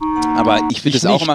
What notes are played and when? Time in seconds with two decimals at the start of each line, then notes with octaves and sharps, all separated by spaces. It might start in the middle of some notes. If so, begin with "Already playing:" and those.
Already playing: D#4 A#5 C#6
0.16 A#3 F#5 A#5